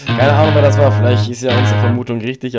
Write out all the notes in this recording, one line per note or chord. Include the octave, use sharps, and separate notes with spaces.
A#2
A#2
G#2
G#2
G#2